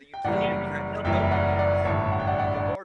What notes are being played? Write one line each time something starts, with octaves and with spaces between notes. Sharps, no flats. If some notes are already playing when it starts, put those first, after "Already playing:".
G5
F#1 F#2 E3 G3 D5 F#5
F#1 F#2 E3 G3 E5 G5
D5 F#5
D5 F#5
A1 G2 D3 C#5 E5
F#5
G5
D5 F#5
D5 F#5
D5